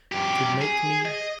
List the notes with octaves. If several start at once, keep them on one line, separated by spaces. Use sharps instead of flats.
F#2 G4
G#4
D#5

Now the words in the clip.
could make me